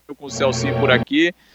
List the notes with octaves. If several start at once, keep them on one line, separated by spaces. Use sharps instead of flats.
F2 B2 A3 A#3 C#5 G5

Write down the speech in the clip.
com o Celcinho por aqui.